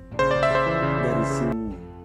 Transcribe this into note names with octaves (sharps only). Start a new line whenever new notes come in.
C#3 C5
D5
C#3
E5
C#3 C5
E3
C#3
C#3
C#3
C#3